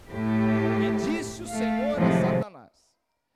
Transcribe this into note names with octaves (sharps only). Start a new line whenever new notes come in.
A2 G4
A3 F5
A2 C3 D#3 F3 F#3 G#3